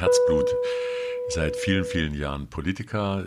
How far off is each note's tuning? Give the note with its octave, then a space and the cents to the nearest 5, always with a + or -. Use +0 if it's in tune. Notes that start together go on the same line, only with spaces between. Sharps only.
B4 -5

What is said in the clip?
Herzblut seit vielen, vielen Jahren Politiker.